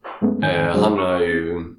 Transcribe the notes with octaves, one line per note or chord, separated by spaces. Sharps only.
F#2 G#3 A3 B3 C#4
G#2 D#3 G#5 G6
C3 F#3 G#3 D4 G#4 C5
C#6
C4 A6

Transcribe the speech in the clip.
eh, han har ju